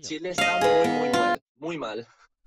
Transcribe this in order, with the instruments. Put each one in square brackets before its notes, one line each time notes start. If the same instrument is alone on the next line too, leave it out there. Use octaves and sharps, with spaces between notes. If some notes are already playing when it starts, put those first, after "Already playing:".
[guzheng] D#5 F5
[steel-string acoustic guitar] G#4 B4
B3
[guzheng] F4